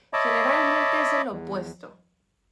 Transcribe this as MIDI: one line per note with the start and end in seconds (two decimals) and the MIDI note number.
0.13 1.22 73
0.13 1.22 75
0.13 1.22 76
0.13 1.22 81
0.13 1.22 83
0.13 1.22 86
1.31 1.71 40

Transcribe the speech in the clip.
Generalmente es el opuesto.